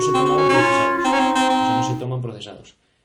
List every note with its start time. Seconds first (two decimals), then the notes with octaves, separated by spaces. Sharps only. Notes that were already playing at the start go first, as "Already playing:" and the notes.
Already playing: F#4
0.15 C4
0.26 C4
0.37 C#4
0.49 C#4 D#4
0.59 F4
0.98 F4
1.05 C4 D#4
1.13 C#4
1.20 C4
1.35 C4
1.50 C4